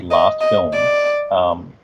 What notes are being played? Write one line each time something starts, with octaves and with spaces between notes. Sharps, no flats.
D#5
D#5
D5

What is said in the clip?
last films, um,